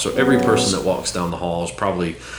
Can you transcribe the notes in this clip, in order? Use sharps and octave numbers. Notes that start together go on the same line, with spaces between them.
C#3 F#3 B3